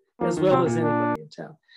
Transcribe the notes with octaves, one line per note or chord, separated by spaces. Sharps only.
F3 A#3
D#3
C3 C4
A#2
D4